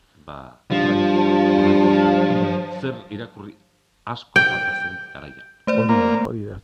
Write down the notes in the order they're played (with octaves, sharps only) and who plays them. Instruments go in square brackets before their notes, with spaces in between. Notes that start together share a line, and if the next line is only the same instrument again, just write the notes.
[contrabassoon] G2 [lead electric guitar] F3
[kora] G5
[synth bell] A3 C5 D5
[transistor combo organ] A#3